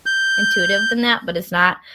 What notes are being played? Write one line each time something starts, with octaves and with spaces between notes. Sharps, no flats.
G6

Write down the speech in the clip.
intuitive than that, but it's not.